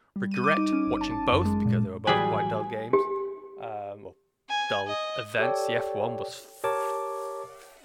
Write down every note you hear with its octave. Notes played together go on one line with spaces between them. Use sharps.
G3
D#7
D6
D#4
C#4
G1
A5
F#2
G#3
A#2
A1 F#3 G3 G#4 B4 G#5 D7
G4
G#5
D#5
G4 A4 C#5 D5 G5
G4 A#4 C#5 A5 D6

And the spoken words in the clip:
regret watching both because they were both quite dull games, um, well, dull events. The F1 was f-